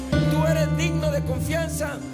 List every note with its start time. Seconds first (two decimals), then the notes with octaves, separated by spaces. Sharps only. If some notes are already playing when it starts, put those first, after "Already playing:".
0.12 D#2 D#3 E3 D4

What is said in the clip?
Tú eres digno de confianza